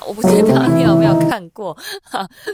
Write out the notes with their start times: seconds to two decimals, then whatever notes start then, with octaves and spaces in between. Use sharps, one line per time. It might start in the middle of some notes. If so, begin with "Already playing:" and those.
0.24 F#3
0.32 G#3
0.40 A3
0.48 C3 C4
0.67 E3 E4
0.85 E3 E4
1.04 D#3 D#4